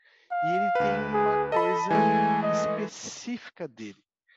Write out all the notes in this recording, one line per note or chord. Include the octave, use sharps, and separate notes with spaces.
F5
D2 B4
G#4
A4 D#5 A5 B5
E3 G#3 A3 G#5
D#5